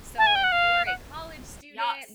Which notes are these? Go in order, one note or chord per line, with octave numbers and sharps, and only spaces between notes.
A5
G#5
G5
F#5
F5
F#5